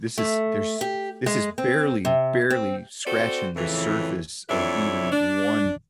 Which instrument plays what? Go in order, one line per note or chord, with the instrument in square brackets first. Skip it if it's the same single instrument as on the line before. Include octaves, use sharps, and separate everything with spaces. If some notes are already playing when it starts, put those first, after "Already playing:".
[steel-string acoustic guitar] A3
G4
G#3
C4
C3
C4
[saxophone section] C4 F#4 A4 C5 D5
F2 A2 C#3 E3
F2 D4 E4 C#5 E5
D4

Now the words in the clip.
this is there's this is barely barely scratching the surface of even one